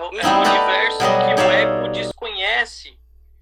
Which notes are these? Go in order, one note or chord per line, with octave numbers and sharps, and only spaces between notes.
G3 B3 C4 D#4 E4
A4 B4 D5 D#5 G5 A#5
B2 F#3 G3 D#5
D#4 C#5 D5 E5 F5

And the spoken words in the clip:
o, é o universo que o ego desconhece.